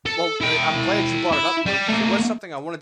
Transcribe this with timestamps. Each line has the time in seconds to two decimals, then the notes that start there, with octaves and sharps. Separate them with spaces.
0.06 A4
0.41 E4 G5
1.32 E4
1.66 G3
1.89 A3 A#3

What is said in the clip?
well, uh, I'm glad you brought it up, Luke, because it was something I wanted